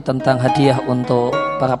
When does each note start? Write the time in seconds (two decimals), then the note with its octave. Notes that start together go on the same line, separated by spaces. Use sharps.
0.20 D#4
0.47 D#4 G#5
0.55 F#5
0.64 G#5
0.76 D#4
1.04 B3
1.32 D#3 C#5